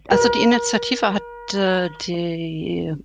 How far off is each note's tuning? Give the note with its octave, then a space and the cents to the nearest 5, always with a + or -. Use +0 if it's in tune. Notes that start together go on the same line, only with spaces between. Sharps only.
A#4 +35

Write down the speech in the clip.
also die Initiative hat äh, die